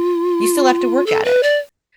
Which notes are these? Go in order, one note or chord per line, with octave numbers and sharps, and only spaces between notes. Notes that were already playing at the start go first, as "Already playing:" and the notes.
Already playing: F4
A4
B4
D5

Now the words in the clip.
You still have to work at it.